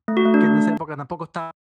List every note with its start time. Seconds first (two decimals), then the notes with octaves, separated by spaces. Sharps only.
0.08 A3
0.17 F#4
0.25 A3
0.34 D4